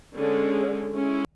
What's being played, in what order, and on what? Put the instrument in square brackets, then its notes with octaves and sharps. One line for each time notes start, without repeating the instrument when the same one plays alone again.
[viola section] D3 G#3 C#4
G#3 C#4 E4